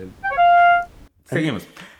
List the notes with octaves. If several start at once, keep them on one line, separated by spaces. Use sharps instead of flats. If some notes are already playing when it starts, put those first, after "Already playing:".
G5
C#5
F5